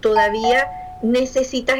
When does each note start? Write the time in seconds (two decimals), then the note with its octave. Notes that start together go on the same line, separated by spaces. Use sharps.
0.16 A5
0.44 F#5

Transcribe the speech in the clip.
todavía necesitas